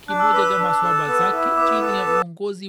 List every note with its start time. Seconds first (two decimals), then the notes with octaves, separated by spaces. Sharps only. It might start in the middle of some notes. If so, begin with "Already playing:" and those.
0.08 D4 F#6
0.20 E6
0.32 B4 D6
0.44 E6
0.58 D4
0.83 A4
1.08 B3
1.32 E4
1.57 B3 D6
1.82 A4
2.07 B3